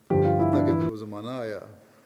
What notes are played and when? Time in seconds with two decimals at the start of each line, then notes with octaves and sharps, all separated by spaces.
0.10 G2 D3 F3 G4
0.25 F4
0.39 E4
0.53 D4
0.68 E3 E4